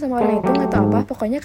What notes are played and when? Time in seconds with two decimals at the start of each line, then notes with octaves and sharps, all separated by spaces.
0.21 G#3 A3
0.44 F#3 A3 G4
0.75 G#2